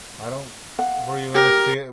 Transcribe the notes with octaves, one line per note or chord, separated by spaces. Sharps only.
F5 F#5
G4 A#4